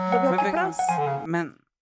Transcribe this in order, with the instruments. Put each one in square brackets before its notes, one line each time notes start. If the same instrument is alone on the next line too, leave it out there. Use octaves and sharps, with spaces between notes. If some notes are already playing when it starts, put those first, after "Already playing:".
Already playing: [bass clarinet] F#3
[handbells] F#5
G#5
F#5
[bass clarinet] F3 [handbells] G#5
[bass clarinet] D3
C#3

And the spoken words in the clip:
da vi har Men ikke plass. Men,